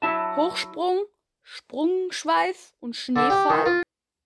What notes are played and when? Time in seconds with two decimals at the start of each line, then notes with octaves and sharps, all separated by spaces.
0.02 F#3 E4 A5
3.16 D3
3.30 G4
3.50 D#3
3.66 F4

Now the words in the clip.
Hochsprung, Sprungschweif und Schneefall.